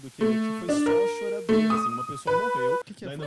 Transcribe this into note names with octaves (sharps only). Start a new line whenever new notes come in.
A3
D4
A#4
A3
D#6
B4